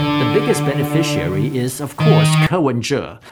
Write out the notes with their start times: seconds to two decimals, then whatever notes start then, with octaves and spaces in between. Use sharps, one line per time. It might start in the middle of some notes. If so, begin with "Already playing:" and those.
Already playing: D3
2.00 D#3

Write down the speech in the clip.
the biggest beneficiary is, of course, Ko Wen-je.